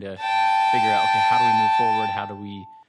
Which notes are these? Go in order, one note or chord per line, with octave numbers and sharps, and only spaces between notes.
G5 A5